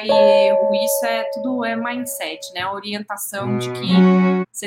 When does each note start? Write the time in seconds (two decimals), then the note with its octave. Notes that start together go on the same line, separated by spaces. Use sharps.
0.09 C#5 D#5 A5
3.40 B2
3.88 F#3 C#4 F#4